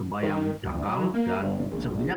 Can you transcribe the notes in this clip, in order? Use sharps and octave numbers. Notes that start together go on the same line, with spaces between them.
D#3
D2
F#3
A#3
G1
A#1